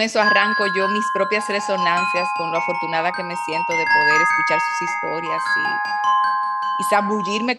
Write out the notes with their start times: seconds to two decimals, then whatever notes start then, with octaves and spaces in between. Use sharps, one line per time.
0.22 C6 G#6
0.42 F6
0.52 G#6
0.62 F6
0.81 C6 G6
1.01 C6
1.20 F6
1.39 G#5
1.59 G#5
1.78 C6
1.97 F6 D#7
2.16 G#5
2.36 G#5
2.55 A#5 C#7
2.75 A#5
2.94 D#6
3.14 G6
3.33 A#5
3.52 A#5
3.71 A#5 C7
3.87 A#5 G#6
4.01 G#6
4.11 D#6
4.16 C7
4.30 G6 C#7
4.49 A#5
4.68 A#5
4.82 C#7
4.87 G#5 C7
5.07 G#5
5.26 C6
5.38 G6
5.45 F6 G#6
5.65 G#5
5.85 G#5
6.04 C6
6.24 G6
6.43 G6
6.62 C6 G6
6.82 C6
7.01 G6
7.20 C6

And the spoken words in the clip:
eso arranco yo mis propias resonancias con lo afortunada que me siento de poder escuchar sus historias y, y zambullirme